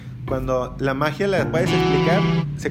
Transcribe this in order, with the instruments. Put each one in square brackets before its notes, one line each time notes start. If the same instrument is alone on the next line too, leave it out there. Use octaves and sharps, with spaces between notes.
[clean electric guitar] A#2 D3 A#3
B1 C4
[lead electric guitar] E3 [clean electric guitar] D4 F#4
[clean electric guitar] G3